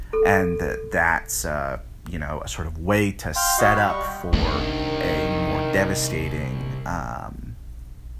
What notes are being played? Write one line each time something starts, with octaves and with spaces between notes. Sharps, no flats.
A4
F5 G5 C6
F#4 D#5 F5 F#5
B5
G3 C#6
G5
C2 D#3 D4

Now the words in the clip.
And that that's uh, you know a sort of way to set up for a more devastating um,